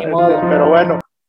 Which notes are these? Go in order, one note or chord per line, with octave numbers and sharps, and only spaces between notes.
F4
D#4
F3 F4